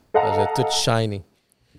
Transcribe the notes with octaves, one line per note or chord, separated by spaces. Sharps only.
A4 D#5 F5 F#5 A5 A#5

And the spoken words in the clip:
parce que vous êtes tout shiny.